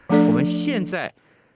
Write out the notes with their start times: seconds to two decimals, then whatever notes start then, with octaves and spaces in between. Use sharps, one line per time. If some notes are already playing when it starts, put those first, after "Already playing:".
0.10 F3 A3 D4 A4 D5